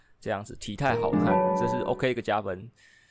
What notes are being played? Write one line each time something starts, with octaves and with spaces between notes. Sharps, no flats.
A#2 D#3 A#4
D2 C3 F3 G#3 D4
F#3 G#3 B4 C#5 A5